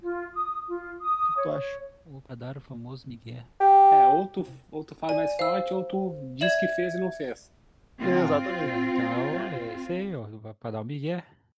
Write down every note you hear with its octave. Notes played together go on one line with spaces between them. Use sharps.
F4
D#6
F4
D#6
C#5
C#5
G4
D5 G#5
C5 F5 E6
D5 E5 G#6 E7 F#7
C4 F4